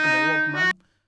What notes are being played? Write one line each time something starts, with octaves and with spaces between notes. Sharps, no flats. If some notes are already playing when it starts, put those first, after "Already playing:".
Already playing: D#4
F#4